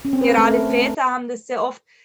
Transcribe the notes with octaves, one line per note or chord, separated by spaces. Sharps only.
C#4
C4
B4
A#4
A3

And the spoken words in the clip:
gerade Väter haben das sehr oft,